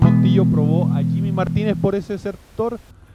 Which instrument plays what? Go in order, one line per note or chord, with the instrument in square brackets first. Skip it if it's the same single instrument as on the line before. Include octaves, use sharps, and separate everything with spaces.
[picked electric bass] B2 E3 G#3 B3